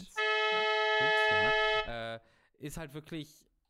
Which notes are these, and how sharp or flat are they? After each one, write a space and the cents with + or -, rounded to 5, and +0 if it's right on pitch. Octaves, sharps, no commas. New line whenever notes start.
A4 -40 E5 -30